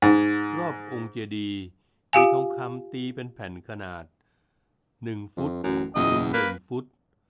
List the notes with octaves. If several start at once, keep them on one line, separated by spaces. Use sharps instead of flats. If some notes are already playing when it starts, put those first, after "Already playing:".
G#2
F4 G4 F5 G#5
F2
A1 F#2
F#1 E2 D#5
A#3 B4